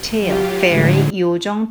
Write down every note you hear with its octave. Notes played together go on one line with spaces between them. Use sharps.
F#3 F4 G4
A2 D3 F3 F#3 G#3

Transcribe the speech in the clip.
tale. fairy 요정